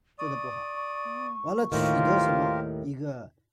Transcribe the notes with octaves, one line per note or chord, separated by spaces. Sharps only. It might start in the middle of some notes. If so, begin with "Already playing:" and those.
D5 C#6 D#6
D#2 A2 D#3 F4 G4 A#4 C5